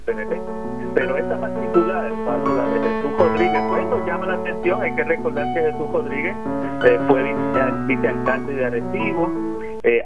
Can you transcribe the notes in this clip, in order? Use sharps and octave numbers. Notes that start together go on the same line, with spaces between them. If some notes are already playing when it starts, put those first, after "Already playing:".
A3
F#3
A3
B2
F#3
F#3 F#6
B2
F#3
A3
A3 E6
A3
A3
C#3
C#3 C#6
A3
A3
A3
A2 B5
A2 F#5
A3 B5
B5
F#3 C#6
A2 B5
F#3
A3
A3
B2 F#5
A3
A3
B2
B2 F#5
B2
A3
B2
A3
A3
C#3
C#3
C#3 F#6
C#3
A3
C#3
B2 E6
B2
A3
B2
B2 C#6
B2
B2
F#3
E3 B5
E3
C#6
A3
A3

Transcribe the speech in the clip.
PNP. Pero esta particular, Palula, de Jesús Rodríguez, pues nos llama la atención. Hay que recordar que Jesús Rodríguez eh, fue eh, vicealcalde de Arecibo. Eh,